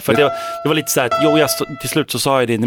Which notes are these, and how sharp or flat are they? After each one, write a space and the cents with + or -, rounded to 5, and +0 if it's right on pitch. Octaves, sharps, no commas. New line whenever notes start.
E5 +40
E5 +10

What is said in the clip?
För det, det var lite så här, att, jo, jag, till slut så sa jag det, nej,